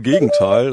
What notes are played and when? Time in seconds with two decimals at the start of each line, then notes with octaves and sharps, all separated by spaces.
0.12 D5
0.20 A4
0.29 D5